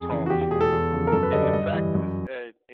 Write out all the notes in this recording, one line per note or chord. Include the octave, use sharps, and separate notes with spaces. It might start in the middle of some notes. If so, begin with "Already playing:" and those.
Already playing: F2 G#4
C#3 E3
F#4
E2 G4
G4
B2 G#3 G#4
A4
E2
C#3 F3
A#4
F#2 A4
B4
D3 G3 D#5
D5
G2 D#5
E3 G3
F#2